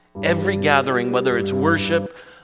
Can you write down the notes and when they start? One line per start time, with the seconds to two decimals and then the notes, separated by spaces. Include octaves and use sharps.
0.15 G2
0.38 G3
0.60 G3
0.83 G3
1.07 G3
1.30 G2
1.52 G2
1.75 G2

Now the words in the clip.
every gathering, whether it's worship,